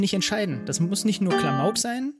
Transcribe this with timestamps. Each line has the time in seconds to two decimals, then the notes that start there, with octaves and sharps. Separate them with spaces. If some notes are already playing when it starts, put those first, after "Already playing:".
0.12 D4
0.51 F3 G#3
1.30 A#3 G4 D5 G5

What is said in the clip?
nicht entscheiden. Das muss nicht nur Klamauk sein